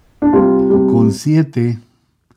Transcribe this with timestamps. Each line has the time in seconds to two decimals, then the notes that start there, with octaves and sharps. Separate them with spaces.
0.22 D4
0.33 C3 G3 F4
0.70 C3 G3